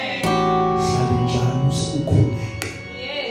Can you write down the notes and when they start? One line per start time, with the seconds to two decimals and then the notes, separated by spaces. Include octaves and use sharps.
0.23 A1 F#4 G4